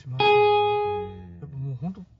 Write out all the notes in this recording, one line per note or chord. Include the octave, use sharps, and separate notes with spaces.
G#4